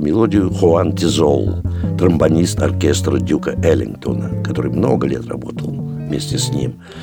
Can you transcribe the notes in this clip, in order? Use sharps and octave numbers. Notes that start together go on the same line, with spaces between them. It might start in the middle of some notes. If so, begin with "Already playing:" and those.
E3
G2 F3
G#2
G2
G#2
G2
F2
F2
G2 E3
G#2 F3
F#2 F#3
F#2
G#2 F3
G#2
A#2
D3
C#3
D3
B2
B2